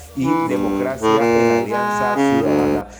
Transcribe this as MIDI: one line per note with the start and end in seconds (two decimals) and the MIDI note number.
0.21 0.48 52
0.48 0.86 43
1.00 1.18 45
1.19 1.59 46
1.67 2.12 56
2.16 2.41 49
2.42 2.76 38